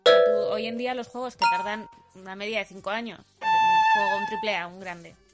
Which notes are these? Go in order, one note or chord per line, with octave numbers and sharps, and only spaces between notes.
B4 C5 D5 E5 E6 G#6
A#5 F6 D#7
A5